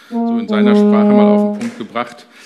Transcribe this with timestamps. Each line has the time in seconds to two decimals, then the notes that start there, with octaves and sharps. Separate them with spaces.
0.12 A#3
0.50 G#3